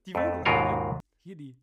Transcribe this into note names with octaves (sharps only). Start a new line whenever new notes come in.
F2 A3
D#2 G#2 B2 F4 A#4 C#5